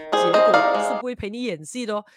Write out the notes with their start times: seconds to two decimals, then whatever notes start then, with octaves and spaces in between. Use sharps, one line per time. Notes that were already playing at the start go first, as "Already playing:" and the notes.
Already playing: D#3
0.12 G3 G#4 C5
0.33 C4 C5 D#5
0.54 D#4 D5 F5
0.74 G#3